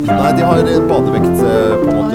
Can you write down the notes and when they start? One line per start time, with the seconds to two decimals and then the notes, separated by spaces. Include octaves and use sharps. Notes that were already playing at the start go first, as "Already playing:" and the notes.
Already playing: D3
0.08 G3 F5
0.24 F5
0.29 C3
0.41 F5
0.51 E2
0.57 A4
0.73 E3 A4
0.90 C3 G4
1.06 G4
1.17 F2
1.22 F4
1.39 B3 G4
1.54 A4
1.60 F3
1.71 C5
1.82 D3
1.87 E5